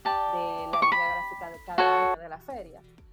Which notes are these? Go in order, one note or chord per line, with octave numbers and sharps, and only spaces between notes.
G4 D5 A5
D6
C#6
B5
F#4 A4 C#5